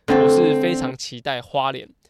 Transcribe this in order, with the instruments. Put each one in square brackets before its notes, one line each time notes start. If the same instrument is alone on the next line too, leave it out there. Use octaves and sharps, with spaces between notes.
[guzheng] D3 A3 D4 A4 [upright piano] C4